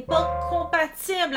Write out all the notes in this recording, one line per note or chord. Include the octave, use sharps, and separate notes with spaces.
D#2 C5 C#5 F5 C6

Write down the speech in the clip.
pas compatible